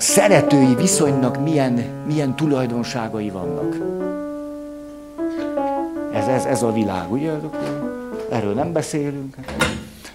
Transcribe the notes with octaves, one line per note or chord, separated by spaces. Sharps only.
D4
D4
C#4
B3
G3
D3
C#3
D3
E3
F#3
D4
E4
D4
C#4
E4
D4
C#4
D4
B3
A3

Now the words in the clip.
szeretői viszonynak milyen, milyen tulajdonságai vannak. Ez, ez, ez a világ, ugye? Erről nem beszélünk.